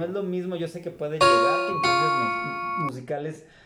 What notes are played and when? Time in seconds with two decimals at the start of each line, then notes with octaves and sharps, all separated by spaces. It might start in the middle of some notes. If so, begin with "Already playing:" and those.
1.21 F4 C#5 A#5 C#6
1.84 F4 C#7